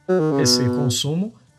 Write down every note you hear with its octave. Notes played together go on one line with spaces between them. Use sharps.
F#3
D#3
C#3
B2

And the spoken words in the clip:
esse consumo,